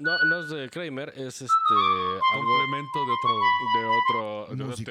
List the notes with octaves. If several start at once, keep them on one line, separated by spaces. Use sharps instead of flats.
F#6
E6
D#6
C#6
D6
C#6
C6
C6
B5
C6
C#6
B5
B5
B5
C6